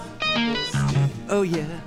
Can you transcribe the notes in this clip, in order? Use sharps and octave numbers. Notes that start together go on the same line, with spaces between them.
D#5
A#3
B4
C#2
C#3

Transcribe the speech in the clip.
Oh yeah.